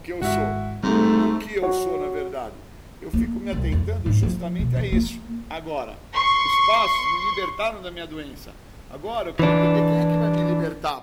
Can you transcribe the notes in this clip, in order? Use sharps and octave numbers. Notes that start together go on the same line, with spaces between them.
G#1 G#3 E4 F#4
G#2 C3 G3 A3
F#4 C#5
A#3
C2
F2
G#2
F3
B2
E2
A#3
C6 C#6 C#7
E3 D4